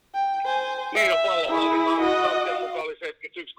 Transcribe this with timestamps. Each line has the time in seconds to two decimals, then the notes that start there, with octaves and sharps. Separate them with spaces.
0.14 G5
0.46 C5 G#5
0.95 E5
1.49 E4 G#4
2.00 F#4 D#5
2.49 F5